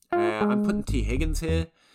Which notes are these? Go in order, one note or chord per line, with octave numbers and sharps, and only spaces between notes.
F4
G#3
G#1
D1
E2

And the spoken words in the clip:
Uh, I'm putting Tee Higgins here